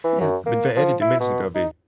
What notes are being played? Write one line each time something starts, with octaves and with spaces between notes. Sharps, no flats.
E3
F#2
A#3
F3
E4
B2
D#4